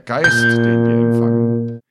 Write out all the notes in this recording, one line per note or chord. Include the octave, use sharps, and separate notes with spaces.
A#2 G6